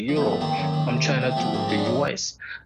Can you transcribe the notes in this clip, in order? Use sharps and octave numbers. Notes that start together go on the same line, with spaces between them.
F3
A3 B3
G2
D#3 A#3 C4
F#2
D#3
C3
D2
C3
C4
F3 A3 B3
G#2 A#3 C4
F3 B3 C#4
D4
C#4 D#4